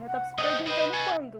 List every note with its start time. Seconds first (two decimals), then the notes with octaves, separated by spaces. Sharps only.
0.06 F#5
0.38 G#3 A3 C5 D#5 G5
0.67 E4 B4 C5 D#5
0.93 F#4 A4 G#5